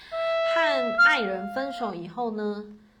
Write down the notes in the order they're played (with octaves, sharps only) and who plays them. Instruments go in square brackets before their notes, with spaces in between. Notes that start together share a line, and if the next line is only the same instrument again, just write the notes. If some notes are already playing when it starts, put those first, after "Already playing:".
[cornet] E5
[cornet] F5 [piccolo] F6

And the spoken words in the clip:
和爱人分手以后呢，